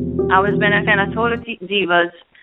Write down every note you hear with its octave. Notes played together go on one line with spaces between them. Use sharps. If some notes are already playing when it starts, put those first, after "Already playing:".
Already playing: E1 E2 C3 F3
G4
E1 E2 C3 F3